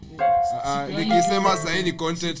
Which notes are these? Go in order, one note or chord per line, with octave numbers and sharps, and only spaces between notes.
C5 C#5 F5 F#5
G4 F5
F#4 A4 C5 E5